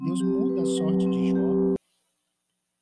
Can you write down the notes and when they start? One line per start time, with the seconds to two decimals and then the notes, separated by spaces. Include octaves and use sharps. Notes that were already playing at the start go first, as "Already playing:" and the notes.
Already playing: F#3 C4
0.20 G4
0.49 B4
0.78 F#3
1.07 C4
1.35 G4